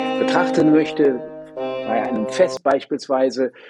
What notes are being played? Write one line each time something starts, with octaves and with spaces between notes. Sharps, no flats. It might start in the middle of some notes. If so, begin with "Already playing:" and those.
Already playing: D#3 C4
C3 C4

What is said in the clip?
betrachten möchte, bei einem Fest beispielsweise,